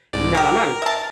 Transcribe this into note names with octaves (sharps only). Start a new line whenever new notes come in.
C2 G#2 D5
F#4 G4 A#4
E5 A5